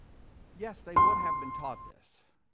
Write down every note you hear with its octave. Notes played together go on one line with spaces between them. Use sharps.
C6